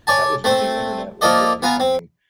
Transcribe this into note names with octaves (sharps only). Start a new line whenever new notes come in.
C#5 D5 G#5 A5
A3 C4 C5
F3 A#3 A4 D5 D#5
B3 F4 G#5 A#5
C4